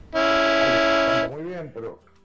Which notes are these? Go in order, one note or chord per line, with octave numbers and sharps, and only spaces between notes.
C#4 E4